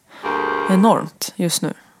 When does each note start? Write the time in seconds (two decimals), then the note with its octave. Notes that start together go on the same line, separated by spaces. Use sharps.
0.24 D2 G2 A#3 G4 G#4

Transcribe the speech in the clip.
enormt just nu.